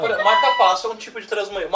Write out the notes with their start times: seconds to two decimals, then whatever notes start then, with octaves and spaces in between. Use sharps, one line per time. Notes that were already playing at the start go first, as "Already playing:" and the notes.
0.03 F5
0.10 F#6
0.17 D#5
0.25 B5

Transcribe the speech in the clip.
por exemplo, marca-passo é um tipo de transhumanismo.